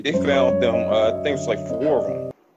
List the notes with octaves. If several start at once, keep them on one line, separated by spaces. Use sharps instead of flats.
F#2 C5
C#5
F#2
D#5
F#3 E5
D#5
E5
D3
C4 D#5
D5
D#5
C3